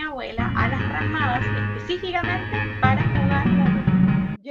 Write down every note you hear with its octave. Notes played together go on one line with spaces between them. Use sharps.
F#2 A#2
F#2 A#2
G#2
G#2
G#2
A#2
G#2
G#2
G#2
G#2 C#3
A#2 D#3
F#2 A#2
A#2 D#3
F#3 A#3
D#3 G#3
C#3 F#3
F#3
D#3 G#3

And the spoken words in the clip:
abuela a las ramadas específicamente para jugar a la lota. ¿Y